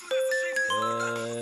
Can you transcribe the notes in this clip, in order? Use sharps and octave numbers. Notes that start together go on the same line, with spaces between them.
C5
A6
G#6
C6
E6
F6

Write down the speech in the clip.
gente.